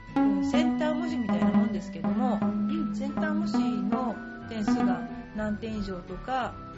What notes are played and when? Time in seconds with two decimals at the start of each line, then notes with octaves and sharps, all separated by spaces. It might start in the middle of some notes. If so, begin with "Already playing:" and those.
0.16 C#4
0.54 B3
1.29 G#3
1.42 G#3
1.54 G#3
1.67 G3
2.04 G#3
2.42 G#3
3.17 G#3
3.54 B3
3.92 A#3
4.68 B3
4.80 B3
4.92 A#3